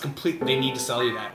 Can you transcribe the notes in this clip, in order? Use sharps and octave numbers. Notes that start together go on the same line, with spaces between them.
G3 A3 B3 C4 A4
C6 D6 E6 G6 A6 A#6